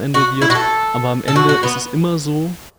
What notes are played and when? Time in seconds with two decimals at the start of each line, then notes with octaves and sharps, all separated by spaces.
0.14 F#4
0.42 E4
0.50 F#4
0.55 A4
1.28 A4
1.36 F#4
1.49 F#4
1.63 B3